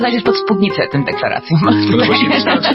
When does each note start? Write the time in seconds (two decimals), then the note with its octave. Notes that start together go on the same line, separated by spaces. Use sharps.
0.01 F4
0.25 G4
0.70 C5
0.92 B3
1.12 G#4
1.64 G#2
2.11 C#4
2.33 G#3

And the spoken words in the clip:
zajrzeć pod spódnicę tym deklaracjom. No właśnie chciałem się